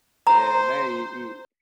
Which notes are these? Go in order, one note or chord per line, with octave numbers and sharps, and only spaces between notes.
C5 A#5